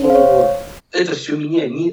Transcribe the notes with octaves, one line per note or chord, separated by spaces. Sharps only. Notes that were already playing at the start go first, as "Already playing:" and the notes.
C5
F5
C#5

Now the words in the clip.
что это все меня не...